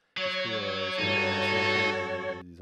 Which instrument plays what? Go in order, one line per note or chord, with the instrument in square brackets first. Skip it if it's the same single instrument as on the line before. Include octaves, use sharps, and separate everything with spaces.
[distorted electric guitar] F#3 [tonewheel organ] C#5
[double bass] G2 [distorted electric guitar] D#4 [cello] F#4 A4